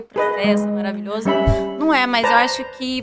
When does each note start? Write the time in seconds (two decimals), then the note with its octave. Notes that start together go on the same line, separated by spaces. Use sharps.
0.16 G#4 B4 D#5
0.44 G#3
1.25 G3 C#4 E5 B5
2.23 B4 C5 D5 A5 A#5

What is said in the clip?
o processo é maravilhoso. Não é, mas eu acho que